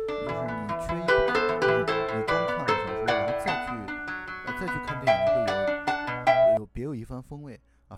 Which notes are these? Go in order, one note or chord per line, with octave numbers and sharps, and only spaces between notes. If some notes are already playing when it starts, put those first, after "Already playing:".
Already playing: A4
D4
E3
B3
E3
E3
E3 G4 B4
B3
A4 C5
E3
G4 B4
E3
A2 A4 C5
A2
A2 B4 D5
B3
F#3 A4 C5
A2
A2 D5 F#5
A2
B3 F#5 A5
B3
D4
F#3
F#3
B3
B3
B2
B2 E5 G5
D4
G3 D5 F#5
D4
D4 F#5 A5
B2
B2 E5 G5